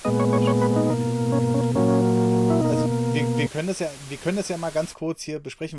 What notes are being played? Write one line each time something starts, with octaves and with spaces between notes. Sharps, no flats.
A#2 G#3 B3 D#5
C#5
C#5
C#5
B4
D#4
B2 A#3
C#4
C#4
A#2 F#3 A#3 C#4
E4
B2 A#3 D#4